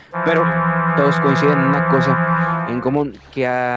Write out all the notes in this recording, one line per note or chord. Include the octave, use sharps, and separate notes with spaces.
E3 F3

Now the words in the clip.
pero Sí, todos coinciden en una cosa en común, que